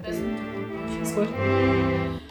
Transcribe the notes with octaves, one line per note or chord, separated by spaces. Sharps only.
A2 A3 D4 G4
E3 A3 E4
G2 E3 C4 G4 C5